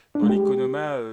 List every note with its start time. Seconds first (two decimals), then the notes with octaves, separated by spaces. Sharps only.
0.15 D4
0.22 G#3
0.29 G4